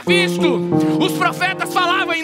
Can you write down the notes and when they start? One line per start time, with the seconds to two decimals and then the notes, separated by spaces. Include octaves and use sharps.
0.07 F3
0.39 F3
0.72 D#3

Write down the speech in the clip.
visto. Os profetas falavam em